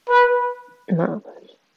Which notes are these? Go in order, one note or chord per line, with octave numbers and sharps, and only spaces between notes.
B4